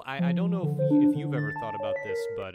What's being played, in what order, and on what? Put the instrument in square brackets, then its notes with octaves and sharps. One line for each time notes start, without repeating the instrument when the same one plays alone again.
[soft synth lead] F3
D3
C5
D4
D3
A6
A5
C#5
B6
A#4